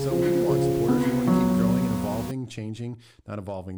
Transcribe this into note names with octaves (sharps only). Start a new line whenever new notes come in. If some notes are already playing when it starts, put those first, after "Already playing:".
Already playing: C#3
F3
C#3
B3
F#3